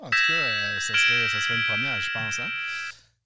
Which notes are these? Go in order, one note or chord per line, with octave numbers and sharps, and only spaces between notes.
E6 G6 G#6 A#6 B6 E7
F6 G#6 D7 E7 F#7